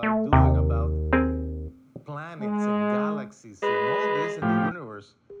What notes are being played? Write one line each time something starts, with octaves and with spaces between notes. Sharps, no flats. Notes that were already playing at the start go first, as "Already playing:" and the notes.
A3
D#2 C3
C4 G#4 A#4
G#3
G#3 B4
A2 F3 G4